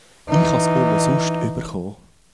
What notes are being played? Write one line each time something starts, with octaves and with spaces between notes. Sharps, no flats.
E3 D#4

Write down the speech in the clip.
ich habe es umsonst bekommen